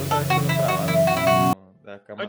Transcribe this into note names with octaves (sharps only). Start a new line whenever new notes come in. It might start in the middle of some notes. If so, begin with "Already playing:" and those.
Already playing: F#2 C#3 E3
A4
F#4
E4
F#4
E4
B2 F#3 C#4 F#4
E4
F#4